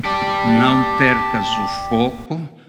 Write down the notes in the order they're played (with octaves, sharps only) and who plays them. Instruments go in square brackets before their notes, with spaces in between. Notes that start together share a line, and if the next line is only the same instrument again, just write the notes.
[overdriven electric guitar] G4 D5 [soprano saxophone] A5